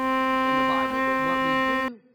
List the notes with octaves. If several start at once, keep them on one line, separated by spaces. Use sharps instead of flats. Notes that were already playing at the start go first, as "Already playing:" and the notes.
Already playing: C4
C4